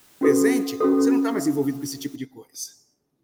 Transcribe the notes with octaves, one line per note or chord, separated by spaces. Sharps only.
C#4 F#4 A4
C#4 F#4 A4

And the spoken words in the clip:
presente, você não está mais envolvido com esse tipo de coisa.